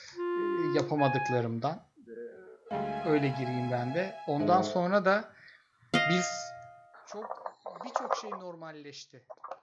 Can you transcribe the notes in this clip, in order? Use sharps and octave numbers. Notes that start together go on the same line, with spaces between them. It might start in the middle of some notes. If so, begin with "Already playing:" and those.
F4
G#5
D2 G3 G#3 E5 F5 G#5
G#2 A4 C5 E5
D#5 F5